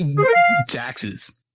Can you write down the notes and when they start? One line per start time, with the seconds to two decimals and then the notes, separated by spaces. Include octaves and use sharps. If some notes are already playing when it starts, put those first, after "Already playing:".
0.18 G#4
0.23 C5
0.28 A#4
0.33 F5